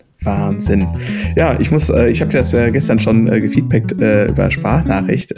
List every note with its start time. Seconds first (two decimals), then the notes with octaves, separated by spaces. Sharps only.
0.22 E2
0.37 D#3
0.51 G#3
0.66 E2
0.80 E2
0.95 B2
1.09 G#3
1.24 E2
1.38 D#2
1.53 C#3
1.67 E3
1.82 D#2
1.96 E2
2.10 D#3
2.25 G#3
2.39 E2
2.54 G#2
2.68 E3
2.83 A3
2.97 G#2
3.12 B2
3.26 A3
3.41 C#4
3.55 B2
3.70 A2
3.84 F#3
3.99 C#4
4.13 A2
4.28 C#2
4.42 C#3
4.57 E3
4.71 C#2
4.86 C#4
5.00 F#3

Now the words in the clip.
Wahnsinn. Ja, ich muss, äh, ich habe das äh, gestern schon äh, gefeedbackt äh, über Sprachnachricht.